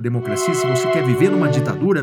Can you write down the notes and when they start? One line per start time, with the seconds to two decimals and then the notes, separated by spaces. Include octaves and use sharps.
0.20 F#4 E5 C6
1.12 D3 D4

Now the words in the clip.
democracia, se você quer viver numa ditadura,